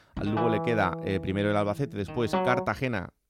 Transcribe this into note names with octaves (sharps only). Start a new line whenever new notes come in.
E3
D#3
E3
D#3
F#3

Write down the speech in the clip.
Al Lugo le queda eh, primero el Albacete, después Cartagena,